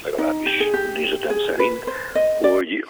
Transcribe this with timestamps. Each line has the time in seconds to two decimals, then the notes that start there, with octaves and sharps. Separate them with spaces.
0.18 D#4
0.46 G4
0.60 G#4
0.74 G4
1.30 G#4
1.59 B4
1.87 C5
2.15 D#5
2.44 D5